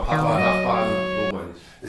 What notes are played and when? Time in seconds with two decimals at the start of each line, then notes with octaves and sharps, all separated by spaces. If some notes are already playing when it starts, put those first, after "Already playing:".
0.12 D#3
0.37 F#3 D#5
0.75 C#5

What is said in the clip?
Papa, Nachbarn, so meine ich.